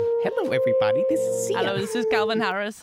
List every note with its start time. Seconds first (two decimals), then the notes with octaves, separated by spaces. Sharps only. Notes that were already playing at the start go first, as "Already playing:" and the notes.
Already playing: A#4
0.33 C5
1.09 A#2 F#3 A#3 A#4
1.87 A4